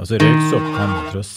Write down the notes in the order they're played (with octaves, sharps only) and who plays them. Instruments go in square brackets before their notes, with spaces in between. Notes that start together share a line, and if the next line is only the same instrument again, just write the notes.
[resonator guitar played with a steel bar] D#3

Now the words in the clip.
altså Røyksopp kan jo trøste